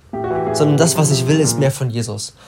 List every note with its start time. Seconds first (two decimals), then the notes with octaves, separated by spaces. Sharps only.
0.13 A2 G4
0.24 F#4
0.30 E3 G4
0.47 A2 G#4
0.62 E3
0.79 C3
0.95 F3
1.11 C3
1.28 F3
1.44 A#2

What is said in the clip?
sondern das, was ich will, ist mehr von Jesus.